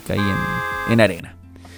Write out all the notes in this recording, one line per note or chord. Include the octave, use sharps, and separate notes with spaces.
G#4 C5 D6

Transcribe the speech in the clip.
caí en, arena.